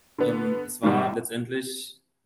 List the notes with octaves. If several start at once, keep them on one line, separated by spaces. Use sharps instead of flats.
D3 B3
G#2 D#3 G3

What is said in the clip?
ähm, es war letztendlich,